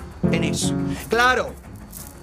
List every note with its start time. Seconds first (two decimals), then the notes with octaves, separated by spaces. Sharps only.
0.23 F2 C#3 F3 A3
0.62 E2 C#3 F#3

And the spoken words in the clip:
en eso. Claro,